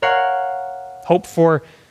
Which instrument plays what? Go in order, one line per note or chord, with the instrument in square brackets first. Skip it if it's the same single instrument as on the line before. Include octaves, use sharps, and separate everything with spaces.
[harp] A#4 C#5 F5 F#5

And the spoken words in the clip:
Hope for